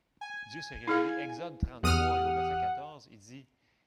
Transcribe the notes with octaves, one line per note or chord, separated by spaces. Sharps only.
G#5
E4 G#4 F5
E2 G4 F#5 D#6 F6